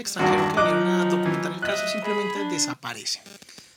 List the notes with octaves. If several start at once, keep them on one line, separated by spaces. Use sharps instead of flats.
E2 G2 D#3 D4 F#4
F3 F#3 D#4 D#5 D6 F#6
E3
D#5 E5 F#6
G#4 B5
D4